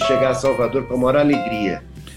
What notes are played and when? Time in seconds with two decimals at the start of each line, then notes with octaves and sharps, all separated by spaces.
0.01 C#5 E5
0.45 A#4
1.33 C5 F5